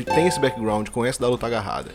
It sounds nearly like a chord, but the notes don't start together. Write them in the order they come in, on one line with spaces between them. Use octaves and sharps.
C5 A5 F#5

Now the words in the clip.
tem esse background, conhece da luta agarrada.